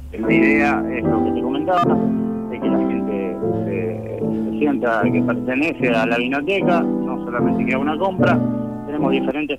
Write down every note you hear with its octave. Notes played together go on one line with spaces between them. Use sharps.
E3 A3 C4 E4
E3 B3 D4 G4
C3 F3 A3
G3 C4 E4
A2 F3 A3
E3 A3 D4
B2 B3 E4 A4
C3 F3 B3
E3 G3 B3 D4
C3 F3 A3
B2 A3 D4
E3 G3 C4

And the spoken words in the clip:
la idea es lo que te comentaba, de que la gente se, se sienta que pertenece a la vinoteca, no solamente que haga una compra. Tenemos diferentes